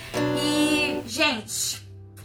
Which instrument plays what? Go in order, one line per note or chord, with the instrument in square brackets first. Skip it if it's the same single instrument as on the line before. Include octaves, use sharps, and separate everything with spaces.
[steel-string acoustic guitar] B2 F#3 D4